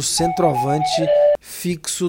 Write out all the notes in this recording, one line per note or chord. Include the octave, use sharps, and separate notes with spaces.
G#5
F#5
F#5
G#5
F#5
F#5
E5
C#5
D5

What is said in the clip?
centroavante fixo